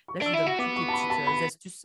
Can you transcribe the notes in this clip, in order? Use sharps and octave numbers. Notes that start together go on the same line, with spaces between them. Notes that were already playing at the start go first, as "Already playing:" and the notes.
C#6
D4 E6
E4
E6
F#4
B3 D6
C#6
A5
B5
A5
B5